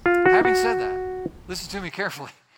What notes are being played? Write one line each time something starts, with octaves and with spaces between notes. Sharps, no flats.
F4
F#4
F#4